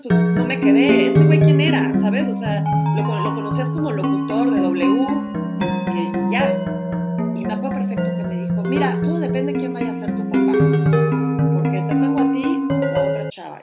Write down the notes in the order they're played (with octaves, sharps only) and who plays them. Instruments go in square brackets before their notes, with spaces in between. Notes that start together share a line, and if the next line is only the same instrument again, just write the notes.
[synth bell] F3 G#4
F3
C#4
A#3 G4
D#3 G#4
D#3 D#5
C4
G3
C4
D#3
G#5
D#3
A#5
C4
C6
C6
C#4 C#6
D#3
D#3
C#4 C#6
C#4
G3
C#4 C6
G#3
F3
G3 A#5
G3
G3
F3 C#5
F3
F3
A#3
G3
G3
F3 C5
F3
F3
G4
F3 G#4
F3
F3
C4
C4
G3
C4 G4
G#4
D#3
G#4
D#3
A#4
C4
D#3
C4
C#4
C#4
C#4
D#3 C#5
C5
D#3 C#5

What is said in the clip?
pues no me quedé. ¿Ese güey quién era? ¿Sabes? O sea, lo, conocías como locutor de W y, ya. Y me acuerdo perfecto que me dijo: Mira, todo depende de quién vaya a ser tu papá. Porque te tengo a ti o a otra chava.